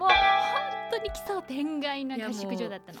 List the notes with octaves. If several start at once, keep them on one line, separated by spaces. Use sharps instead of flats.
E5 G5 G#5 D6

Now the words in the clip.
もう本当に奇想天外な合宿場だったの。